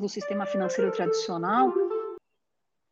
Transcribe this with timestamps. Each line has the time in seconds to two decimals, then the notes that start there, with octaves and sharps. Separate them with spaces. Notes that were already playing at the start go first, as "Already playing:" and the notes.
0.21 D5
0.42 D5
0.64 C5
0.79 A#4
0.85 A4
1.06 A4
1.48 A4
1.57 G4
1.67 F4
1.76 G4
1.90 A4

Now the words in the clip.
do sistema financeiro tradicional